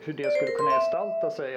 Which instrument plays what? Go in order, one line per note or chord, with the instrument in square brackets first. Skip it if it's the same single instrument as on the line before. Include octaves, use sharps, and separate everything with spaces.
[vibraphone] D5
C5
A#4
C6
E5